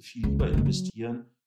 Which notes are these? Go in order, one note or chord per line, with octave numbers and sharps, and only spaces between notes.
C#2
D#3 G3
F#1 D#3
F#3